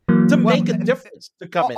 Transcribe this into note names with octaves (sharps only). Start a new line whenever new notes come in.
E3 F#3 A#3